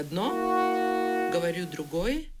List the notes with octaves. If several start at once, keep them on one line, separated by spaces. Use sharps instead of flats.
A#3 E4 F#4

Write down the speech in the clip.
одно, говорю другое,